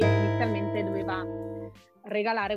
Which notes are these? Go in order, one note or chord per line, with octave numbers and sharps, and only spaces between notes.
G#2 E4 A#4